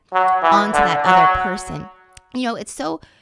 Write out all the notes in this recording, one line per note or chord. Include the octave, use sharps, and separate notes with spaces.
F#3
E3
D3
F#3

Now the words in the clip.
onto that other person. You know, it's so